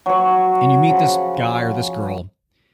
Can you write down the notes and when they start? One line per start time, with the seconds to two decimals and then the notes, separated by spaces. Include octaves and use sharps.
0.06 F#3 C#5
0.88 C#3 F3 F#5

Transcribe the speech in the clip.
And you meet this guy or this girl,